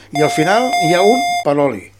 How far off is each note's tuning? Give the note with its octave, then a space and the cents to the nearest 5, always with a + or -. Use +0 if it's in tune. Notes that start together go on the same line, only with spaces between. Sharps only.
F5 +10
F5 +15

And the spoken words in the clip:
I al final hi ha un per l'oli.